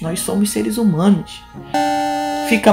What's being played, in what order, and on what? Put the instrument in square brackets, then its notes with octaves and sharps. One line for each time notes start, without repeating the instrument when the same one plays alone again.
[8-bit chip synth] D4 [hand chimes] G5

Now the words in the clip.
nós somos seres humanos. Fica